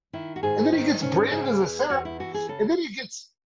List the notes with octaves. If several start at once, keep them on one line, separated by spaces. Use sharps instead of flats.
D#3 E4
F#4
G#2 G#4
D#3 D#4
D#4
G#2 C#4
C#3 G#4
E2
E2 F#4
E4
E3 F#4
G#4
C#3 A4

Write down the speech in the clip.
And then he gets branded as a center, and then he gets